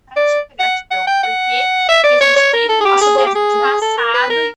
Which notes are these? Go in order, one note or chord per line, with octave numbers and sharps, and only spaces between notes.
D5
F#5
F#5
G5
F#5
E5
D5
C#5
C#5
A#4
A4
G#4
G4
G#4
G#4
G4
G#4
A4
A#4
B4
A#4